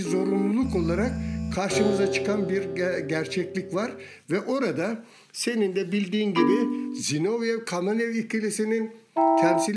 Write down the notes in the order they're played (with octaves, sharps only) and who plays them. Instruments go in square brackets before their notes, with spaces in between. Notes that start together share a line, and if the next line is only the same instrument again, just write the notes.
[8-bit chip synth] C4 D#4 G#4
D#2 E3 A3
[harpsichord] F#2 C3
[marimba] B3 D4 G#4 A#4
[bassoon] E4 [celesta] G5 A#5